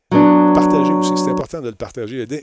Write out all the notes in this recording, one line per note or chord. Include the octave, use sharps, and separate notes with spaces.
F#3 B3 D4